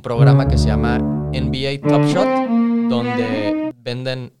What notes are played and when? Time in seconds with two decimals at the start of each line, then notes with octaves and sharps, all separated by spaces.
0.17 C#3
0.51 D2
1.84 D3
2.14 C4
2.48 A#3
3.01 B3
3.36 D#4